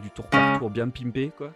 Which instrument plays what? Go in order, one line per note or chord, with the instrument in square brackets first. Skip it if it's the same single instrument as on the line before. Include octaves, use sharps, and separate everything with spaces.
[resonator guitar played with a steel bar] C#3 G#3 C#4